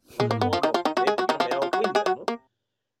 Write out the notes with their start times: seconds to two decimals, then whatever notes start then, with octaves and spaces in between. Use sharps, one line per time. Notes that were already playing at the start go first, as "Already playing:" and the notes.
0.20 G#3
0.31 A#3
0.41 B3
0.53 F3 F4
0.63 D#3 D#4
0.74 F3 F4
0.85 D#3 D#4
0.97 F#3 F#4
1.07 G#3 G#4
1.18 F#3 F#4
1.29 D#3 D#4
1.40 F3 F4
1.51 F3 F4
1.62 F3 F4
1.73 F#3 F#4
1.84 F#3 F#4
1.95 G#3 G#4
2.06 F#3 F#4
2.28 A#3